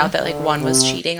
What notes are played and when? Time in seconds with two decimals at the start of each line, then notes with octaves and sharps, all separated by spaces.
0.21 D3
0.60 C3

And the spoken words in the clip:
out that like one was cheating